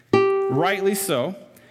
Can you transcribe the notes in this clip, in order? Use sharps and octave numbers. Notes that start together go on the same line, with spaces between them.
G4